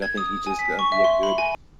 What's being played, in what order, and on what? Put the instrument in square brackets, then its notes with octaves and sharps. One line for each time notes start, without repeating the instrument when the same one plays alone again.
[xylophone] G#6
D#6
G#5
B6
C#6
E5
C6
B5
G#5